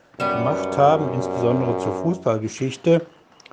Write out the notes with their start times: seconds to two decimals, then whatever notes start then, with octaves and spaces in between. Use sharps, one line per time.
0.20 F#2 G3 B3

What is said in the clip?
gemacht haben, insbesondere zur Fußballgeschichte.